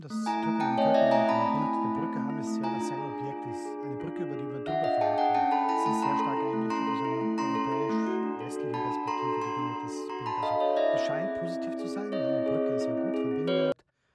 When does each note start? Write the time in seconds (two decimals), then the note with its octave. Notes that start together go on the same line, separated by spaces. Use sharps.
0.10 A3
0.26 E4 G#5 A#5
0.43 A3
0.60 C4 G5 A5
0.78 A3 C#5 D#5
0.94 E4 D5 E5
1.11 A3 G#5 A#5
1.29 C4 A5 B5
1.46 A3
1.62 E4
1.79 A3
1.96 C4
2.13 A3
2.30 E4
2.47 A3
2.64 F4 G#5 A#5
2.81 D4
2.98 G#4
3.15 D4
3.32 F4
3.48 D4
3.65 G#4
3.83 D4
4.00 F4
4.17 D4
4.34 G#4
4.51 D4
4.67 F4 E5 F#5
4.84 D4 D#5 F5
5.01 G#4 G5 A5
5.18 D4 F#5 G#5
5.34 C#4 G5 A5
5.51 A4 A5 B5
5.69 E4 A5 B5
5.85 A3 A5 B5
6.02 C#4 A#5 C6
6.19 A4
6.37 E4
6.53 A3
6.70 C#4 A#5 C6
6.87 A4
7.05 E4
7.21 A3
7.38 C#4 A#5 C6
7.55 A4
7.72 E4
7.89 A3
8.07 F#4
8.23 D4
8.41 A4
8.56 D4
8.74 F#4 A5 B5
8.90 D4
9.07 A4 A#5 C6
9.25 D4
9.42 F#4 A#5 C6
9.59 D4
9.75 A4
9.92 D4
10.09 F#4 A#5 C6
10.26 D4 A5 B5
10.43 A4 D#5 F5
10.60 D4 C#5 D#5
10.76 E4 D5 E5
10.94 C4
11.10 G#4
11.28 C4
11.45 E4
11.62 C4
11.79 G#4
11.96 C4
12.12 E4 C#5 D#5
12.29 C4
12.46 G#4
12.64 C4
12.81 E4
12.98 C4
13.14 G#4
13.31 C4
13.47 F#4 B4 C#5